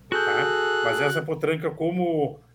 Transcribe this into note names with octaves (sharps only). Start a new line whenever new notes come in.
F#4 G#4 A4 F#6 G6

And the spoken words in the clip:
tá? Mas essa potranca como